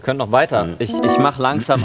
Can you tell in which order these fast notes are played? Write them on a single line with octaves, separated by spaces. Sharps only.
A#3 E4 B3 D5 F#4